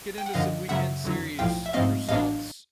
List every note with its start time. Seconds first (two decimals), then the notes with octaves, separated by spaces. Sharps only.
0.18 G5
0.26 F#5
0.34 F#2 D3 F3 D#5 F5
0.68 F#2 C#3 F#3 E5 F#5
1.04 F2 D3 F#3
1.39 B1 A2 F3 F5 G5
1.66 E5
1.73 G#2 F3 A3 C4 D#5 F5
2.08 A1 A2 F#3 B3 D4 D#5 F5